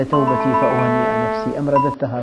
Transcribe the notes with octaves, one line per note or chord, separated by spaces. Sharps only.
A3 C6
B5
A5
B5
A5
G5
A5
B5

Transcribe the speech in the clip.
توبتي فأهنئ نفسي؟ أم رددتها